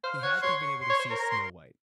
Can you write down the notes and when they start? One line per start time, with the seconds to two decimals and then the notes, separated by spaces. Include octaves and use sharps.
0.04 C5 F5
0.23 C#5 F#5
0.42 C#5 C6
0.62 C#6
0.81 C6
0.90 C#5
0.99 C5
1.10 A#4
1.20 A#5
1.30 C6